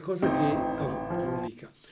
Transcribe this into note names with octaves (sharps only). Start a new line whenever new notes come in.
A1 C4 D#4
A1
A1
F3